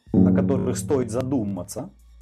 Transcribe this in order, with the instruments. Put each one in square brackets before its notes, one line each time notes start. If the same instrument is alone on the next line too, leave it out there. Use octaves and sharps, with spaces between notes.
[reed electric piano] F#2 A2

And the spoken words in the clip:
о которых стоит задуматься.